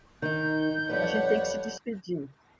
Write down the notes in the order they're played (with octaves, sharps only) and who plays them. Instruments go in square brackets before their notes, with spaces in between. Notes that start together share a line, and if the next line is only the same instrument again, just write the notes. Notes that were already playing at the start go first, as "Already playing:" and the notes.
[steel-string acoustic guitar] D#3 D#4 [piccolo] G6
[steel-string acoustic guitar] F2 G3 B4 [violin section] A4 C#5 F#5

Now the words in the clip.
A gente tem que se despedir.